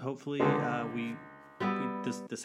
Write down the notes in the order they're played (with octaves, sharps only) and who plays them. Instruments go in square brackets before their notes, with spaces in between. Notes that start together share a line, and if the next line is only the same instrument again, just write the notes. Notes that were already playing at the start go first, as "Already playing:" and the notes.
[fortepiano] C#2 D3 G#3
[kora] G3 B3 E4